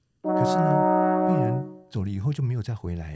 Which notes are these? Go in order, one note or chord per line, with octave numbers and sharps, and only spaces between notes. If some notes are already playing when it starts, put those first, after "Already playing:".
F#3 D#4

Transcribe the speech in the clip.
可是呢，病人走了以后就没有再回来。